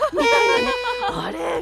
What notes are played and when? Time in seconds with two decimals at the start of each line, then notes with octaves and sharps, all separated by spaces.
0.21 A#4
0.56 B4